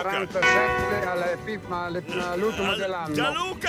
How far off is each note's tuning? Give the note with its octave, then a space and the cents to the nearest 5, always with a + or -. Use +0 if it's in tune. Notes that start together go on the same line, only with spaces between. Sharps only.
F#4 +0 B4 +0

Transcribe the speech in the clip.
47 all'Epif- alle- all'ultimo dell'anno, Gianluca.